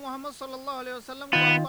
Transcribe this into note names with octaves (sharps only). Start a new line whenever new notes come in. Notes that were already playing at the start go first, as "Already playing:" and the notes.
D#3 B3 F4